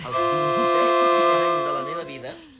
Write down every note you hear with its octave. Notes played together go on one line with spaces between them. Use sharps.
F4 C5 E5 D6